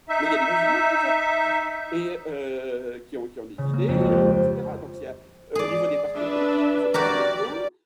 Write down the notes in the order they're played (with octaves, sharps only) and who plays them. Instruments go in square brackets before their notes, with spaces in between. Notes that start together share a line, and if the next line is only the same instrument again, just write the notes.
[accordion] D#4 E5
[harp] C#3
A#3
F2
C#2
G4
[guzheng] G#4 D5
[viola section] D4 B4 E5
[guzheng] F#4 G4 A#4 [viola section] D5